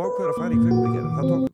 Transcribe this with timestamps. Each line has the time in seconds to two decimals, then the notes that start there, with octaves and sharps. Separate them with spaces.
0.04 B4
0.24 D6
0.37 A#3
0.53 A#2
0.71 F#4
0.85 D6
1.03 D#3
1.23 C4